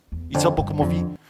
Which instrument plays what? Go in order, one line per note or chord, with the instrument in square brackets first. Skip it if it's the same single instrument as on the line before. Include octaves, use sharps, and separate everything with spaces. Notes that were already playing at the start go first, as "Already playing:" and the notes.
[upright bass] E2
[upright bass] F2 [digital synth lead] D3
[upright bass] G2
[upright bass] F2 [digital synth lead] D3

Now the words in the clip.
I co Bóg mówi?